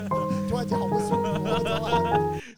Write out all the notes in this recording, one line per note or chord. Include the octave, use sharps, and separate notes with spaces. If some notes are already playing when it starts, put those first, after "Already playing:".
Already playing: G2
D#3 C5 C6
G2
D#3
G2 A#4 A#5
D#3 G#4 G#5
G2 A#4 A#5
D#3
F2 A#4 A#5
D#3
F2 A#4 A#5
D#3 G#4 G#5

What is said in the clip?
突然间好不舒服啊，知道吗？